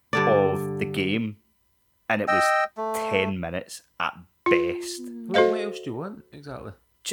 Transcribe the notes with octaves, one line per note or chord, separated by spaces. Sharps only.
G2 D3 D5
D#5 G5 E6
A3
F4
F#4 A4 C5 D#5 F5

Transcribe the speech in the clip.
of the game, and it was 10 minutes at best. Mm. What, what else do you want exactly?